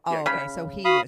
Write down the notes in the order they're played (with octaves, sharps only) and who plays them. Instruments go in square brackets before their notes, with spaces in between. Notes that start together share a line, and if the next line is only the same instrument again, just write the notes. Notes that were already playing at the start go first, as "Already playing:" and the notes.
[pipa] C#3 B5
[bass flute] F#4 [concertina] F5 B5 D#6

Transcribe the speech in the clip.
yeah, Oh, okay. So he knew.